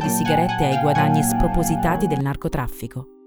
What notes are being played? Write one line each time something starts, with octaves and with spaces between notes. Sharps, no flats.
A#2 F#3 A#3 G5 A5
F#5 G#5
F#5 G#5
F5 G5
A#2 F#3 A#3 F#5 G#5
D#3 F#3 A#3